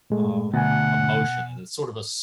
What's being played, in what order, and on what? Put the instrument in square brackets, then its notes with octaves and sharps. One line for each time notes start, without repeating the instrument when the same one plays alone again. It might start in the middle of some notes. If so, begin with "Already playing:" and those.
[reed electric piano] A#2 G#3 A3
[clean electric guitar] D2 [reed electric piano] B2 G#5 [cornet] F#5